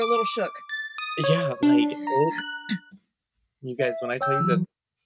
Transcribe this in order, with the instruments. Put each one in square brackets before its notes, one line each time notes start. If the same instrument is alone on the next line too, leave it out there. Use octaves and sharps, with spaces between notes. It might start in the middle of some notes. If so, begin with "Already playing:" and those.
[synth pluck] D6
A6
D#6
C#5
D4
A#5
F#6
[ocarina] E5
[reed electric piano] C#5 G5 G6 [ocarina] E6
[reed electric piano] E3 F#3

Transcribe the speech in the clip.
a little shook. yeah, like it, you guys, when I tell you that